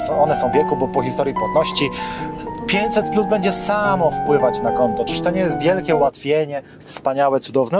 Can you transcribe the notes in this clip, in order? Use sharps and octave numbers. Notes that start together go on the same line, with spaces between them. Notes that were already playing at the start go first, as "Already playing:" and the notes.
Already playing: A2 B3 D#4 E5 F5
F#3 G5
F#5
G5
F#3 A5
D#4 A5
F#3 B5
C6
C6
B3 B5
A5
D#3 A5
A#5
A#3
G#5
D#3 G5
F#3 F5
C#3 F#5
G5
G#3
A5
B3 G5
E3
D3 F#5
B3 F5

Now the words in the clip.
one są wieku, bo po historii płatności 500 plus będzie samo wpływać na konto. Czyż to nie jest wielkie ułatwienie, wspaniałe, cudowne?